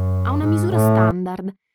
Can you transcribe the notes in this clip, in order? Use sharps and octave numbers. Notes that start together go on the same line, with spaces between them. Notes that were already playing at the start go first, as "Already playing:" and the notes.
Already playing: F#2
G#2
A2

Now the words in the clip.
Ha una misura standard